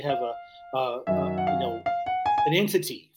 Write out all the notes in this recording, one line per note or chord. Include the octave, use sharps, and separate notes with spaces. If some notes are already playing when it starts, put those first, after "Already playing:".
F5
F#2 D#3 F#3 E5
F#5
F5
F5
F#5
G#5
G#5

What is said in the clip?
have a, uh, uh, you know, an entity